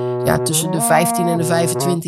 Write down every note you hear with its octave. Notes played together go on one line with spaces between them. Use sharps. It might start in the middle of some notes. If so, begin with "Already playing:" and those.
Already playing: B2
D#3
F#3
A#3
B2
B2
C#3